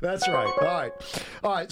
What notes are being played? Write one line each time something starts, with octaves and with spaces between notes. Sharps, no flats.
F#5
C5
C#6
C#5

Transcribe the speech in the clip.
That's right. All right. All right.